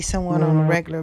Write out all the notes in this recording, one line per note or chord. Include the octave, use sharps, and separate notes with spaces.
D#3